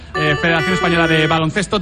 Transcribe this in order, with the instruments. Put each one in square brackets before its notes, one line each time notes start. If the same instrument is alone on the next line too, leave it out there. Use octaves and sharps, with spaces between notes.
[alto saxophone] F#4 [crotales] D6 A6 F#7
[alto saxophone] F#4
A4
F#4
[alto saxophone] F#4 [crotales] F#6 B6 D7 F#7
[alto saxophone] A4
F#4
E3
[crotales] F#6 D7 F#7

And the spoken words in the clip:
eh, Federación Española de Baloncesto.